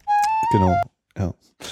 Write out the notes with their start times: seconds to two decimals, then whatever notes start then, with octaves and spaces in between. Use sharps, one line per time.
0.08 G#5
0.27 A5
0.47 A#5
0.67 F5